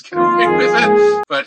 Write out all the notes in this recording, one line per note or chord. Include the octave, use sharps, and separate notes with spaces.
F2 D#3 A#3 F4
F2 D#3 G#3 G#4
G#2 F3 A#3 G#4